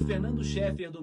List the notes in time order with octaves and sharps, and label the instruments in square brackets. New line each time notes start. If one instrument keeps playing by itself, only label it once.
[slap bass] D2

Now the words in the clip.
Fernando Scheffer do